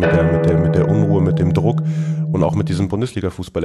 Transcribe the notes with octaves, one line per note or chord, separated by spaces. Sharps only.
D#3 E3 G#4 B4 D5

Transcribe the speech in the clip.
mit der, mit der, mit der Unruhe, mit dem Druck und auch mit diesem Bundesliga-Fußball.